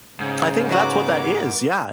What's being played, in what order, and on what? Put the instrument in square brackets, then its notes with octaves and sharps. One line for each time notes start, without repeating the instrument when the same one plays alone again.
[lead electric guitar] G#2 [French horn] C#3
[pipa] B2 F#3 F#4 [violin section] B3 A#4 D6